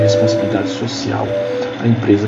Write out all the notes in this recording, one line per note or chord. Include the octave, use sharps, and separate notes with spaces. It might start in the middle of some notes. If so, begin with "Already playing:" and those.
Already playing: B4 D5
E4
B4
C#4
C#4
B4
C#5
B4 D5
C#4
C#4
C#4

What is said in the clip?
responsabilidade social a empresa